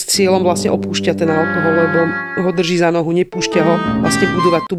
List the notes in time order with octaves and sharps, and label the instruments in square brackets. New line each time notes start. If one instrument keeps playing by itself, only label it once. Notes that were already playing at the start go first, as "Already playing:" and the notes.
[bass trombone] B1 [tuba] G2
[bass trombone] F3 [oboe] C#4
[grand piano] E4 A4
[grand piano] E3 G3 A3 [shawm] D#4
[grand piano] E1 A1 C#3
[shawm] G4
C6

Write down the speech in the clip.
s cieľom vlastne opúšťa ten alkohol, lebo ho drží za nohu, nepúšťa ho vlastne budovať tú